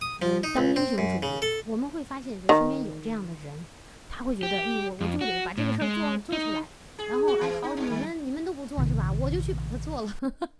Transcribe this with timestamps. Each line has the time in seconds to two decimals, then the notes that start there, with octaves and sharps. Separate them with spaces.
0.01 D#6
0.22 F3
0.43 D#4
0.57 C#2
0.76 C4
0.98 F#2
1.23 C#3
1.42 A4
2.49 D#3
4.43 G4
5.01 F2
5.21 F#4
5.58 A2
5.82 G#3
6.32 D#4
6.99 G#4
7.28 F#4
7.41 E3
7.63 D#4
7.77 G2
7.90 D#3
8.77 A#1 C3 D#3